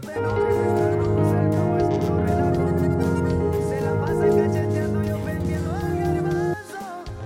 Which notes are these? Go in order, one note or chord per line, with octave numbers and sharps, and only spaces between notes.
G#2 A#4
G#2 G#4
G#2 F4
D#3 D#4
G#2
D#3 D#4
D#3
G#2 F4
D#3 G#4
F2
D#3 F4
C3
F2 G#4
C3
F2 A#4
C3
D#3 G#4
D#3
G#2 A#4
G#4
G#2
F4
G#2 G#4
G#2
D#3
G#2
D#3
F2
D#3
D#3
D#3 F4
D#3
D#3 F4